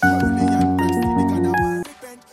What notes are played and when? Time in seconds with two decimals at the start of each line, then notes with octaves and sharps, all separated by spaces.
0.02 F#2 F#5
0.23 A#3
0.40 F#2
0.59 F#2
0.78 F3 A#5
0.97 A#3
1.16 F#2
1.35 F3
1.53 F3 G#5